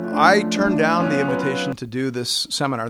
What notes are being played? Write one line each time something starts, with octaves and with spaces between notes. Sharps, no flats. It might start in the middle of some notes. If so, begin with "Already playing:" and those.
Already playing: F3 A3 C#4 F4 B4
D4
D4
F#3 B3 C#4 F4
B4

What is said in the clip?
I, I turned down the invitation to do this seminar.